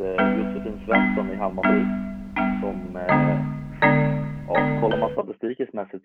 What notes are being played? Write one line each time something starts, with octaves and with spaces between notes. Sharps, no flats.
G3 B3 D4 B4
G3 B3 D4
G3 B3 D4
G3 B3 D4 G5
D3 G#3 B3 D4 D#5
D3 G#3 B3 D4 D5
D3 G#3 B3 D4 D5
B4